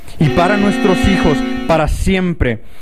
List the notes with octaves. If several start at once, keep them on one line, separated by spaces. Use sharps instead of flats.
A#3 C4 F#4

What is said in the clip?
y para nuestros hijos para siempre,